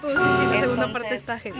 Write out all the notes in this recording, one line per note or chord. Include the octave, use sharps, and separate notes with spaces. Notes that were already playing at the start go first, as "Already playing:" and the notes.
F#2 C3 A3 F#4 F6